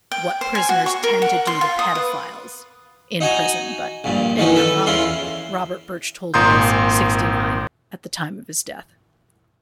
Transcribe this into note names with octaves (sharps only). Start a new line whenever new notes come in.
G5
C5
G#5
F#4
C#6
A#4
F#5
C6
F4
D#6
B4
D#4 F#4 G#5 A#5
A#1 G2 A#2
D#3 E3 B3 C#4 D#4
A4 B4
E2 C#4 E4 F4 C6
G#1 A#2 A#5 C6 D#6 G6